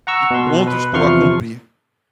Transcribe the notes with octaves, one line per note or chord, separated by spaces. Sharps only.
F#5 A#5 C#6 E6
B2 C6
B4
E2 C3 F3 C6 C#6 F6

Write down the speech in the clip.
e pronto estou a cumprir.